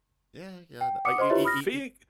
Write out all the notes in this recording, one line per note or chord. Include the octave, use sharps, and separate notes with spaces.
G5
F#5 D6 D#6 C#7
C5 D#5 C6
E4 F4 G4 B4 C#5 E5
B5 D#6 F6 A#6